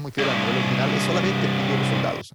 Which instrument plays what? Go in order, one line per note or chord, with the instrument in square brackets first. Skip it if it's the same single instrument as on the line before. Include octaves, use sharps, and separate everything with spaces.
[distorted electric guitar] C2 G2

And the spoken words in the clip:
muy fiel a la novela original, es solamente el mundo de los soldados.